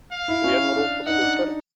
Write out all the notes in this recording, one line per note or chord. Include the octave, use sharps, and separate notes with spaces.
F5
E4
C#4
D4
D#4 F#5
D4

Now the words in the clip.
U jednu ruku super,